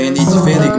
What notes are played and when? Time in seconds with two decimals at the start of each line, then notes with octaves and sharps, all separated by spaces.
0.18 E3
0.27 F#3
0.36 F3
0.45 D#3
0.53 D3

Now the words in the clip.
én így szoktak. félig